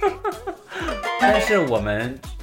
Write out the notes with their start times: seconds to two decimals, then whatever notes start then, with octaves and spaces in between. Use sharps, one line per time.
0.88 D5 D#5
1.03 F4 A#4 C6
1.20 B3 D#4 G5 A5
1.34 A4 C#5
1.47 B5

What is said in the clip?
但是我们